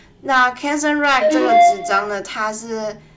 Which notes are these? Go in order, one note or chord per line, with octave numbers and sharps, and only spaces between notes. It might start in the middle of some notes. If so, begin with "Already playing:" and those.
D#5
D#4
F#4
F5